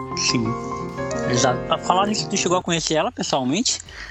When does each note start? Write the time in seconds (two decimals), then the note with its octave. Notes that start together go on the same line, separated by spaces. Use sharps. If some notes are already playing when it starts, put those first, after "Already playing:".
Already playing: C3 C6
0.11 F3 C6
0.28 C3 C6
0.45 A#3 C#6
0.63 C3
0.71 C6
0.80 F3
0.97 C3 C#5
1.11 A#3 D#5
1.23 C#5
1.32 C3 C5
1.50 F3
1.66 C3
1.84 A#3
2.01 C3 F4
2.18 D#3
2.36 C3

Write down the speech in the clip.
Sim, exato. Pra falar nisso, tu chegou a conhecer ela pessoalmente?